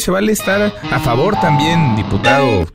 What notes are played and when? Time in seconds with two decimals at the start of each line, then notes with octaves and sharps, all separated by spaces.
0.40 G#2 D#5
0.83 D#3
1.33 C2 G#2 G5 A5
2.24 C4 G#4 C5 C#5 G#5 C#7